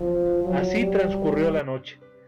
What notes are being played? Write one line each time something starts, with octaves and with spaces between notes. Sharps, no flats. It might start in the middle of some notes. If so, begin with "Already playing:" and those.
Already playing: F3
F#3
G3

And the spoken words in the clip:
Así transcurrió la noche.